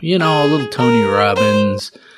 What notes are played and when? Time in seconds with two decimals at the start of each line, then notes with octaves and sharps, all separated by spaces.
0.20 G#4
0.78 A#4
1.36 C5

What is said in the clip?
You know, a little Tony Robbins,